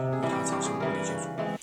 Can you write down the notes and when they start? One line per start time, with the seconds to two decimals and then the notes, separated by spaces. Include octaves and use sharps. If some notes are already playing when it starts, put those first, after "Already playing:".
Already playing: C3 D#4
0.13 G#4
0.23 E3 G3
0.32 G4
0.52 G2 G4
0.65 G#4
0.80 E3 G3 A#4
0.94 B4
1.09 C#3
1.38 E3 G#3 C4